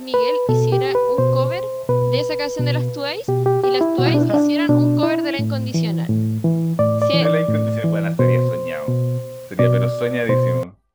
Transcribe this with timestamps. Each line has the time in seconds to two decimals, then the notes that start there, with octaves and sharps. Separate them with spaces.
0.14 B4
0.49 B2 A4
0.72 G4
0.95 B4
1.18 B2 C5
1.89 B2 B4
2.59 B2
3.28 B2 G4
3.46 G4
3.64 G4
3.81 E4
3.98 B2 F#4
4.06 E4
4.14 D4
4.21 E4
4.34 D4
4.69 B2 D4
5.03 E4
5.39 A2
5.74 E3
6.09 A2
6.44 E3
6.79 A2 D5
7.02 D5
7.14 E3
7.25 D5
7.48 A2
7.84 E3
8.19 B2 C5
8.88 B2
9.59 B2 D5
10.29 B2 C5